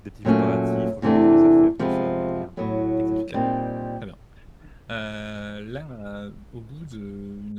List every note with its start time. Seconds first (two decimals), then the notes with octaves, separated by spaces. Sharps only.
0.25 A#2 F#3 A3 C#4
1.02 E2 C3 E3 A3 D4
1.79 C3 F3 G#3 B3
2.57 A2 F#3 B3
3.34 A#2 G3 C4 D#4